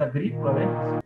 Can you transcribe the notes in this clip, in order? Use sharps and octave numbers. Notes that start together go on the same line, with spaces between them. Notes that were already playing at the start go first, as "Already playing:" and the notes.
A#2 D#3